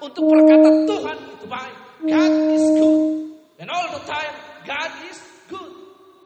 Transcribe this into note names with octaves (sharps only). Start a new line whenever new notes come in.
D#4
D#4